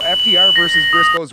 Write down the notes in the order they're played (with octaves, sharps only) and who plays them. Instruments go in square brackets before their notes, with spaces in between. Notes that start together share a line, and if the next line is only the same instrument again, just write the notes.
[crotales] F#7
F#7
F#7
A#6
A#6
D#6